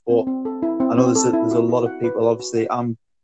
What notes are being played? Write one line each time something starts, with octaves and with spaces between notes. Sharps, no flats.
C4
C4
A4
E4
C4
C4
A4
E4
F#4
F#4
F#5
B4
F#4
F#4
F#5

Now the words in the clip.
but I know there's a, there's a lot of people. Obviously, I'm